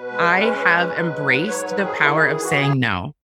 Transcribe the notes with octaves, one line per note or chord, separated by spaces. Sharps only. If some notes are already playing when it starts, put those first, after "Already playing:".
Already playing: B2 B4
G#3
C#4 B4
G#3
F#3
G#2
F#3 C#5
B4
D#3
G#4
C#3 E4
G#4
E3 G#4
F#4
C#3 G#4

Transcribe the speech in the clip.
I have embraced the power of saying no